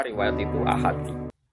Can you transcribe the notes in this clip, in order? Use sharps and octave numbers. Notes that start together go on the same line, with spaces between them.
D#2 B2 D3